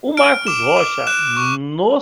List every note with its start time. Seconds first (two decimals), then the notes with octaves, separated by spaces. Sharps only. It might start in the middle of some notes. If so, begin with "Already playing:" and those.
0.17 F6 D7
0.47 D6 E7
0.77 D6
1.07 F#6 E7
1.37 C#6